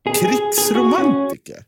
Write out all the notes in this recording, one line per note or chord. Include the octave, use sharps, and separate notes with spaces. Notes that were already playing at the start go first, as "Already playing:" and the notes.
G#4
G#4
G#4
F#4
C#4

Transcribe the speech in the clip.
krigsromantiker.